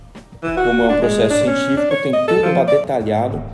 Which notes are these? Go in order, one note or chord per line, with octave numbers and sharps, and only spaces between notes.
E3
F#4
D4
G#3
D4
C#4
D4
C#5
D#5
A4
F3
D5